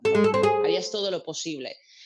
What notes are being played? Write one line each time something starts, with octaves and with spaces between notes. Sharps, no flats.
A4
G#3
A4
C4
G#4